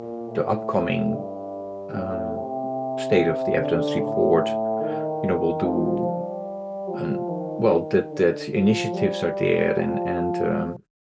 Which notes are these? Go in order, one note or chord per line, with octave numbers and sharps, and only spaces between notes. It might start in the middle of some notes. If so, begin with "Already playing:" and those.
Already playing: A#2
A2
G2
A2
C3
C3
D3
A2
D#3
F3
G3
F3
D#3
D3
F3
G3
F3